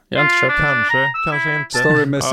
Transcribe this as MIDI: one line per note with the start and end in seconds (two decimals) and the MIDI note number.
0.17 0.45 65
0.48 0.86 62
0.89 1.09 82
1.14 1.32 88
1.32 1.61 64
1.74 2.01 81